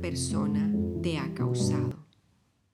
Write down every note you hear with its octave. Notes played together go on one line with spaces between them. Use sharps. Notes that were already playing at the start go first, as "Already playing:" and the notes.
Already playing: F2
C3
G#2
G#2
F2
E3
G3
B2
G2